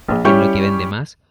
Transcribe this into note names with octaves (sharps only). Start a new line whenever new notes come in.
A#1
G3 C#4 E4 G4 C#6 G6